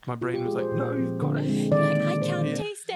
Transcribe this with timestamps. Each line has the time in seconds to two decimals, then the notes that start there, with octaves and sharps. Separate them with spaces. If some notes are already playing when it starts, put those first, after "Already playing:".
0.21 A#2 F4
0.34 G4
0.46 F3 G#3 G#4
0.58 C5
0.71 A#2
0.96 F3 C4
1.22 D3
1.47 G#3 C4
1.72 D#3 D5
1.97 A#3
2.22 A#2 C5
2.47 C4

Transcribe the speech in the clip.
My brain was like, no, you've got it. you're like, I can't Yeah, taste yeah.